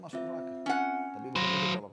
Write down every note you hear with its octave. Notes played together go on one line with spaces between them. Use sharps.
C4 F4 E5
C#4 F#5
F#3 C5 B5 A#6